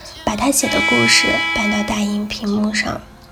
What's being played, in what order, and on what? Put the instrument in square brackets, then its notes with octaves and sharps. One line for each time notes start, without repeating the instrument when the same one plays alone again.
[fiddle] E4 G#5